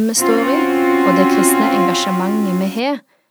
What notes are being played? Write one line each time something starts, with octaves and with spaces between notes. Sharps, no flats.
C4 C#4 F4 F#4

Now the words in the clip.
vi står i, og det kristne engasjementet vi har,